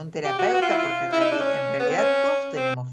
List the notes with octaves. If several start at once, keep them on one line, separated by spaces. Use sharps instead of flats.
G4
F#4
F#4
F4
E4
F4
E4
D#4
D4
C#4
B3
C4
C#4
C4